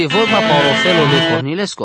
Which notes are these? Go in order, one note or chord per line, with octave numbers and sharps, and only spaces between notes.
C4
A3
E3
A3
C4
A3
D3
E3